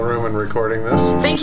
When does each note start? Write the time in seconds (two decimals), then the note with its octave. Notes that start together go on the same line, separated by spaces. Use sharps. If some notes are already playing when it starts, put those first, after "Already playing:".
Already playing: G#2 E3
0.91 F2 D3 F3